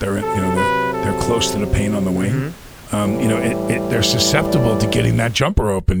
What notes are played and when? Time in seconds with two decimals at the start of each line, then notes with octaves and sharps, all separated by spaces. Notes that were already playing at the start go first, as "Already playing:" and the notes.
0.20 C3 F#3 A4
0.56 B4
0.91 A4
3.02 A2 E3 G3
4.43 D5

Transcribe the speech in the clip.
They're you know they're they're close to the paint on the wing. Um, you know, it, it, they're susceptible to getting that jumper open.